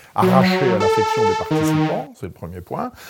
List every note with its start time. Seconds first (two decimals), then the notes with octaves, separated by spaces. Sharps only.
0.22 F#3
0.80 A4
1.51 D#3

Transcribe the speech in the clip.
arrachée à l'affection des participants, c'est le premier point.